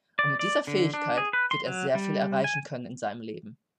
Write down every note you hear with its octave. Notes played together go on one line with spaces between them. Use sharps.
D5
D5
D3
D4
G#4
B4
C6
F#3
G3
G#5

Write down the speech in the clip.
Und mit dieser Fähigkeit wird er sehr viel erreichen können in seinem Leben.